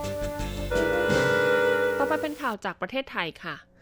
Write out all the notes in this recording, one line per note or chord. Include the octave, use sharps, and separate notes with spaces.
G#2 D4 A#4 B4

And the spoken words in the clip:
ต่อไปเป็นข่าวจากประเทศไทยค่ะ